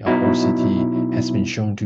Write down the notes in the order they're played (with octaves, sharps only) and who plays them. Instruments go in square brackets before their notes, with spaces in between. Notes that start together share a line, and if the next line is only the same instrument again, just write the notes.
[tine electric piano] B2 F#3 B3 D#4 E4 F#4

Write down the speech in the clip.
of OCT has been shown to